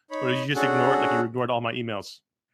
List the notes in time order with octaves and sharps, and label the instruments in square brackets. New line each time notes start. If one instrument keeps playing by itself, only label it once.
[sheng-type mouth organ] D#4 C#5 B5
C#4 D4 F#4 G#4 A4 F#5